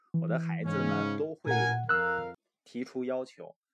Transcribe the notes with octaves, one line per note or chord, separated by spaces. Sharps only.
E3
G#2 C#3 C#4
A1 A#2 A#4 F#5 G#5
F2 A#4 F5 E6 F#6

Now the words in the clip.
我的孩子呢都会提出要求